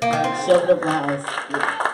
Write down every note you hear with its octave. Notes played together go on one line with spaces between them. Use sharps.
A#3
D#3
C4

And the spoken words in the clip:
Show the applause.